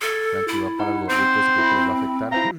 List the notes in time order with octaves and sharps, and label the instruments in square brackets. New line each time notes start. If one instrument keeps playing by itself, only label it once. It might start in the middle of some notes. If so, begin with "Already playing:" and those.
[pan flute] A4 [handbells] G#6 A6
[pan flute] E4
[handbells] D#4 F#5
[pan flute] C4 [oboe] C5
[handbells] E4 B5
[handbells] E4 C5 F5 [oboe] A#5